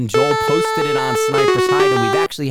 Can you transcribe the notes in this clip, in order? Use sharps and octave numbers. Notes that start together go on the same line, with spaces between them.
A4
A4
G#4
F#4
F#4
F#4
G4